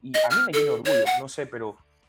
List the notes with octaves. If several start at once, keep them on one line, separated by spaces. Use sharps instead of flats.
D#5
F6
A4
C#5
F#5